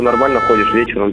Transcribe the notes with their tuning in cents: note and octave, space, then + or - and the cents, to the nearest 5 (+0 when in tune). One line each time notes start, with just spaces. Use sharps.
A4 -10